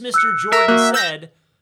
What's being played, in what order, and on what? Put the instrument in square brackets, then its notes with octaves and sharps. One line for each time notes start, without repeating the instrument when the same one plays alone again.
[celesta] E6 F#6 C#7
[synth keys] A#4 [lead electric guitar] E5
[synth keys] A#3 F#4 [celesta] F#6
[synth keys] E6 G6 A#6